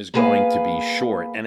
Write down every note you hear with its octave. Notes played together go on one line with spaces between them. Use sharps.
A#3 B3 G#4 B4 F5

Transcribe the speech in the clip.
is going to be short, and